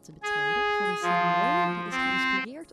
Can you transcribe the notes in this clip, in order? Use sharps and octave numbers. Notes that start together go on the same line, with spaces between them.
G#4
F3
C4